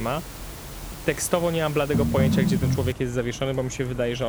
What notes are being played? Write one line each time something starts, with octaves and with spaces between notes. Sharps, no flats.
D1 A#1 D#2 A#3
F#2 D#3 A3 C4
E3 F#3 G#3 B3
F2 C3
F#1